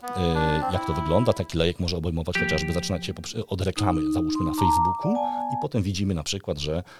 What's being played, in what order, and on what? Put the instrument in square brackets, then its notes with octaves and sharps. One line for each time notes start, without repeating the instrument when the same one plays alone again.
[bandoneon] B3
D4
C4
E4
[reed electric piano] F3 A#3 [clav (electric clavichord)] G4
[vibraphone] D#4
D#4 C6
A5 A#5 D6
D5 F#5
B3 G#5 A5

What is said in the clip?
y, jak to wygląda. Taki lejek może obejmować chociażby, zaczynać się od reklamy, załóżmy na Facebooku i potem widzimy na przykład, że